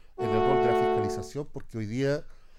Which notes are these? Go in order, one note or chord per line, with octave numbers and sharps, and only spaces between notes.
A3 F#4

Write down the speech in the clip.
en el rol de la fiscalización, porque hoy día